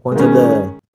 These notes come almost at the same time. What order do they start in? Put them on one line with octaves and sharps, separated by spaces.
G#3 D#3 C#4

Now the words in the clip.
conta da,